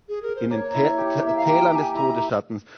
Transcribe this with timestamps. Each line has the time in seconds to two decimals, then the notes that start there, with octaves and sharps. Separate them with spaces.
0.09 G#4
0.22 A#4
0.36 C5
0.50 A#3 C#5
0.74 E4
0.98 G4
1.23 A#3 E5
1.37 F5
1.46 G4 G5
1.71 G4 G#5 A#5
1.95 E4 A#5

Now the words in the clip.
in den Tälern des Todesschattens.